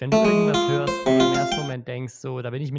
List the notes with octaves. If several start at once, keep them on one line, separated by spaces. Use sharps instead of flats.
A3
G#3
F4
C5
C3
F4
F5
G5